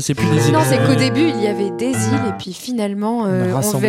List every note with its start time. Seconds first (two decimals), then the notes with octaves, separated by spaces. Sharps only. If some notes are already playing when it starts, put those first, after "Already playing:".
0.17 A2
0.37 A#2
0.57 C3
0.76 A#2
1.93 A2
2.13 G2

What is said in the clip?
C'est plus des îles. Non, c'est qu'au début, il y avait des îles, et puis finalement, euh, On rassemblé